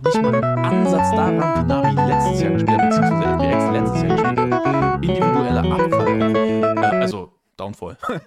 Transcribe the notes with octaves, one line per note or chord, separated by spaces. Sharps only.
B4
A3 A4
B4
B2
C#5
B2 E5
E4
F#3
C#4
F#2 A5
A3
E3
E4
E2
C#4
C#3 A5
B3 A5
C#2 A5
F#3
E3
A2
A2 A5
A3 F#5
E5
E3
F#5
E4
E2 F#4
C#4
A2 E4
B3
B1
E3
A3 F#4
A4
B2 F#4
B2 A4
E4 F#4
C#3 F#4
E4
C#2 F#4
C#2
F#3
B2 A4
B3
E2
F#3
E3 B4
A2 C#5
A4
A2 B4
A3 E5
A3 C#5
A2
A2 E5
E4
F#5
F#3 E5